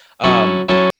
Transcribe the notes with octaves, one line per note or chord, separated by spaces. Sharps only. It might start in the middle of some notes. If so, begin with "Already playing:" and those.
F#3 C#4 E4 A4
F#3 C#4 E4 A4